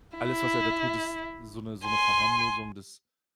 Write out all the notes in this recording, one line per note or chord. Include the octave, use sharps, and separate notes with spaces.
E4
G#5 C6